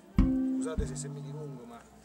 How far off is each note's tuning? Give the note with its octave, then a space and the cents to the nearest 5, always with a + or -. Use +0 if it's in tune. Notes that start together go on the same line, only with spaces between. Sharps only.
C4 +0 E4 +0
D3 +0 B3 -15